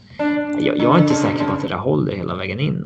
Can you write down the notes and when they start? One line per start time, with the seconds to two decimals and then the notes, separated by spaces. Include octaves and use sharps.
0.19 D4
0.80 D3
0.95 D3
1.10 C#3
1.25 B2
1.40 C#3